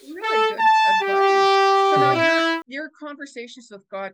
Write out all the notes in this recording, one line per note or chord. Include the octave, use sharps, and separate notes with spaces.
A4
A5
G4
E4